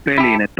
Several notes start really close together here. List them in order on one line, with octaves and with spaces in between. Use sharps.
E4 G4 A4